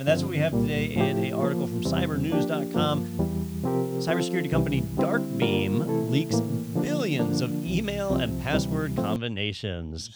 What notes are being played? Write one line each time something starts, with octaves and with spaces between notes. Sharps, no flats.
G2 D3 F3 C4
C2 A#2 G3 A#3
A2 F3 A3 E4 G4
F3 A#3 F4
E2 C3 E3 G3 C4
F3 A#3 D4 G4
G2 F3 A#3
E2 E3 G3
C3 F3 C4 G4 A#4
F3 C4 F4 A4
C2 C3 E3 G3
D3 G3 C4 E4
D3 G3 A#3 F4 A#4
C3 E3 A3 E4 A4
A2 E3 A#3
D3 F3 A#3 D4
D3 F3 A#3 D4
C2 C3 E3
C2 C3 F3 C4
D2 C3 E3 G3
F3 A3 C4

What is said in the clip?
And that's what we have today in a article from cybernews.com. Cybersecurity company Darkbeam leaks billions of email and password combinations.